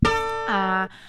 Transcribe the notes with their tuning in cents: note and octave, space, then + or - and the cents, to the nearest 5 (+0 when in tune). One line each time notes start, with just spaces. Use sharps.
A4 +30 D5 +10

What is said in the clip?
A,